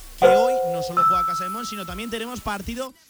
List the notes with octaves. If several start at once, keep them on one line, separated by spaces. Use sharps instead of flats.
B4 C5 F#5
E6